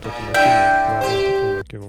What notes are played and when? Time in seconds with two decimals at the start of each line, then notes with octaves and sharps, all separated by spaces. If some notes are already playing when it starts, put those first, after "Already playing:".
0.04 A#2
0.34 D3 E4 E5 G5
1.01 G4 C5